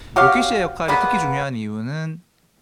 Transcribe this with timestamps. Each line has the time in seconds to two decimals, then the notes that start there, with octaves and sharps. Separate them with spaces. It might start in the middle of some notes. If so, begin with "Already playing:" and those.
0.16 F#4 G4 C#5 F5
0.88 G#3 A#3 B3 B4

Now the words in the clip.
요키 씨의 역할이 특히 중요한 이유는